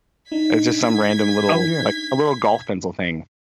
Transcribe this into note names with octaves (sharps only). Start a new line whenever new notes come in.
D4 D#4 G#6 B6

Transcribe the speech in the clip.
It's just some random little Oh, yeah. like a little golf pencil thing.